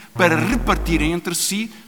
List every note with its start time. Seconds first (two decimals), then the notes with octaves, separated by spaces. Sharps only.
0.15 A#2
0.51 E1
0.71 G#1